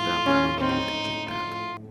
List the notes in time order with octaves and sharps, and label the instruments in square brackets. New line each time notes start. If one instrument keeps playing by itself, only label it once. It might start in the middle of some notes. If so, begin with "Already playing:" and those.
Already playing: [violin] F4
[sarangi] C#4
[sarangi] C4 [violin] D#4
[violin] F4